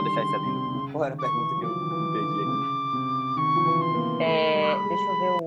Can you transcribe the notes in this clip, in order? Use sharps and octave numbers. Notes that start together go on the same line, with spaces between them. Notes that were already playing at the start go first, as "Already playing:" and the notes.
Already playing: D3 D#3 G3 C6
C#3
C3
C3
C#3
D#3
D6
C#6
E3
F#3
F3 D6
D#3
E3
D3
C3
C#3
C3
D#3 C#6
F3
E3
C6
B3
A#3
A3 B5
G3
G#3